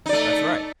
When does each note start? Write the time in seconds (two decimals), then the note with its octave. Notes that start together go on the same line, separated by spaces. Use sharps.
0.06 D#4
0.09 D5
0.13 A3